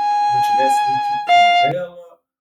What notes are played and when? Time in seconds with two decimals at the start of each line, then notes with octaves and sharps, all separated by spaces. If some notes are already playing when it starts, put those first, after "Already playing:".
Already playing: G#5
1.28 F5